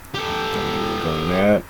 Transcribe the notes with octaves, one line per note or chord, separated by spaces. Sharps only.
G4 A4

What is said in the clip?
Don't need to really go into that.